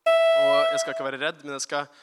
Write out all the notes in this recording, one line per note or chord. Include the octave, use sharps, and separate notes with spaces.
E5